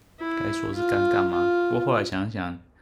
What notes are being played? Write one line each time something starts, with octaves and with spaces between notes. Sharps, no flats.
E4
F4
F4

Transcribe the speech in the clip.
该说是尴尬吗？不过后来想想，